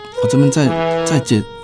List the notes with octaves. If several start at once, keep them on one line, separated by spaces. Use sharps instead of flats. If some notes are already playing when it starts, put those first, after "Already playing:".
B4
E3